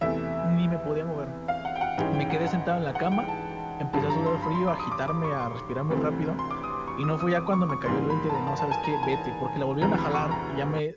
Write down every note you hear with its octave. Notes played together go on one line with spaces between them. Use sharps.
E2 C3 E3 A3 E5
F5
F#5
G5
F#5
G#2 E3 G#3 C#4 G5
G5
F#5
F#5
F#5
G5
A5
G#1 G2 D3 F3 A5
A#5
C6
B5
C6
D6
D#6
D6
D6
C#6
C6
D2 C3 E3 A3 C4
C6
D6
D#6
C#6
D#6
D#6
D6
C#6
C#6
G#2 E3 G3 A#3 C6
B5
A5
A#5
A5
A5
G#5
A#5
A5
G#5
A5
E1 D2 C3 E3 A#5
B5
C#6
A#5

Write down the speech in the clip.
ni me podía mover. Me quedé sentado en la cama, empecé a sudar frío, a agitarme, a respirar muy rápido. Y no fue ya cuando me cayó el 20 de no, sabes qué, vete, porque la volvieron a jalar y ya me